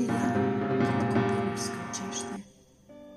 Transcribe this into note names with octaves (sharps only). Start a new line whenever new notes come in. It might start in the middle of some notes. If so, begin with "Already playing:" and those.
Already playing: G#2 C3
G2 A#2
A#2
G#2 C3
C#3
C3
A#2
G#2 C3
A#2
C3
G2 A#2